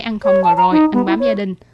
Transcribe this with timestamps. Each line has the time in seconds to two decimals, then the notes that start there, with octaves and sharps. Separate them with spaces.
0.24 C#5
0.44 A5
0.57 A#5
0.72 D#4
0.93 B3
1.07 E4
1.20 C#5